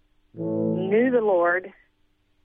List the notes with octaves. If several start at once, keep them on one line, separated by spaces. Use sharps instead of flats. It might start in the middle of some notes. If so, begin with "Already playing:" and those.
A2 E3 A3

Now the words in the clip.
knew the Lord,